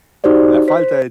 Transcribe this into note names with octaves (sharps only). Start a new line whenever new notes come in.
D#4 F#4 G4 C5 D5
C5 B6